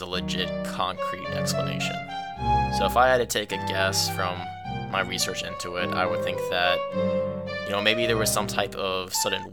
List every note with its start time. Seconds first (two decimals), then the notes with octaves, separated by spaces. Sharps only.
0.12 D#2 D#3 F#3
0.40 D5
0.97 C#5
1.24 F#2 C#3 F3 D5
1.53 E5
1.82 F5
2.10 G5
2.37 C2 A#2 G3 G#5
3.51 G2 E3 G3 A5
3.79 G#5
4.07 G5
4.36 F#5
4.64 C2 A#2 F3 G5
4.93 F#5
5.21 D5
5.48 C#5
5.77 G#2 D#3 G3 C#5
6.05 C5
6.34 B4
6.63 C#5
6.90 G2 D3 F#3 C5
7.47 D5
7.75 D#5
8.04 C2 A#2 G3
9.16 A5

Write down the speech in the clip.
a legit concrete explanation. So if I had to take a guess from my research into it, I would think that you know maybe there was some type of sudden